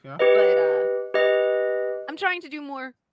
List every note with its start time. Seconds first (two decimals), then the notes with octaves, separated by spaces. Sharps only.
0.19 G4 B4 D#5
1.14 G4 B4 D#5